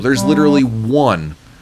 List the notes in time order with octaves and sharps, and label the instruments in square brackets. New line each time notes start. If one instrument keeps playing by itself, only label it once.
[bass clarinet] G3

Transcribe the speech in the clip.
There's literally one